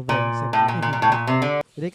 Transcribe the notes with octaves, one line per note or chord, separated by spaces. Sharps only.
A#2
A2
A#2
A#2
A#2
A2
A#2
C3
D3